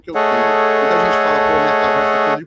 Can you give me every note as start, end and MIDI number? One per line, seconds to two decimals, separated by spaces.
0.15 2.34 57
0.15 2.34 68
0.15 2.34 69
0.15 2.34 73
0.15 2.34 75
0.15 2.34 78